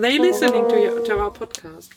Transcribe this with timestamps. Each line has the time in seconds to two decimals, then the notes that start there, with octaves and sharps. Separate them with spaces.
0.19 B3
0.31 G#3
0.42 B3
0.54 A#3